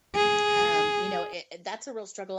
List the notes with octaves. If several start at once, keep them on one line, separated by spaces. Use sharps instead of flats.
G#4